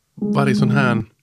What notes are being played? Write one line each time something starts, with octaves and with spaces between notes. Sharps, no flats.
G#3
D#3